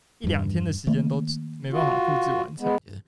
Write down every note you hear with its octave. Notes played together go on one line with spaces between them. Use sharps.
E2 G2
D#3 A3 A#3
F4 F#4
G#3 B3